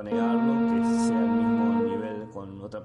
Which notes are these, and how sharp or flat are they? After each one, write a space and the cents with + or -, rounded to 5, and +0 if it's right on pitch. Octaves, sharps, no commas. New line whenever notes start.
A#3 -10